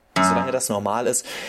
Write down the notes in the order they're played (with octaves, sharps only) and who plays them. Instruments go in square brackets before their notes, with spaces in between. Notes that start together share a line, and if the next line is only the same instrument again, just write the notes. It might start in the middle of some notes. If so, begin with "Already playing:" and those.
[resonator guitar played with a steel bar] F#2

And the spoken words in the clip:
solange das normal ist,